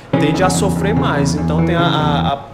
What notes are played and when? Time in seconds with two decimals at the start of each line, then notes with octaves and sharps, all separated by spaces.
0.13 C#3 E3 C#4
0.34 E2
0.55 E2
0.76 E2
0.96 C#3
1.17 E2
1.37 E2
1.59 E3
1.78 C#3
1.99 E2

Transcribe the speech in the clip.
tende a sofrer mais então tem a, a, a